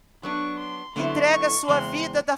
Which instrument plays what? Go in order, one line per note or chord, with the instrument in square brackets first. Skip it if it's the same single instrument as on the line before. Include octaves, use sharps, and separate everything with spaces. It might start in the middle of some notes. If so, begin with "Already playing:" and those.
[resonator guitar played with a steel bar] F#3 B3 D4 [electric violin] C#6
[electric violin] C6
[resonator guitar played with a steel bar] D3 F#3 B3 E4 [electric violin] C6
[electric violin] C#6
[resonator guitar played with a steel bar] E2 C#3 G#3 C4 [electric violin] C6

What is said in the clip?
Entrega a sua vida da